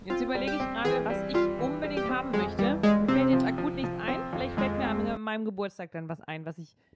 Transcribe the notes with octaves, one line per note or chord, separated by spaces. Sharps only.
C4 F4
G3
G4
C4
E3 G#4
G3
G3 F4
E3
G3
G4
C4
F2 G#3
E3 G3
G3 G#3
C3 C4
F3
F3
F3
C4
F2
F2 G#3
C4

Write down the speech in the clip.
Jetzt überlege ich gerade, was ich unbedingt haben möchte. Mir fällt jetzt akut nichts ein. Vielleicht fällt mir an meinem Geburtstag dann was ein, was ich